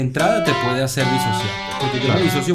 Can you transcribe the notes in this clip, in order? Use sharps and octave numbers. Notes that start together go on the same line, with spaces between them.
E4
G3 F4
F#3 D4
G3 D4
C4
G#3 C#4
G#3
G3
G3
F#3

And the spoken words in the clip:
entrada te puede hacer disociar. pues, porque yo Claro. me disocio